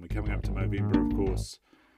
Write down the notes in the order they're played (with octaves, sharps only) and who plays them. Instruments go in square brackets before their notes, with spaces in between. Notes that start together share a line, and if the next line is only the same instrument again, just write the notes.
[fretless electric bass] G#1
G#1
G#1
G#2
G#2
G#1 A#3 D4
G#1
G#1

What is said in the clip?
We're coming up to November, of course,